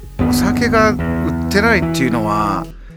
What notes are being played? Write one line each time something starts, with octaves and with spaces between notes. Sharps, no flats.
G1 D#2 B3
E2
E3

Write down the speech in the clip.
お酒が売ってないっていうのは